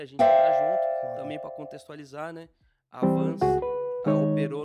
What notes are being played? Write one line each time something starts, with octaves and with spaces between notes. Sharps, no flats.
C5 D5 E5 F5 G5
E3 G3 C4
C#2 F#4 G#4 F#5
B4
D#3 G#3 D#4 C#5